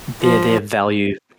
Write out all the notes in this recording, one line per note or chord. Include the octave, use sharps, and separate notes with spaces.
F3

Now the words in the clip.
Their their value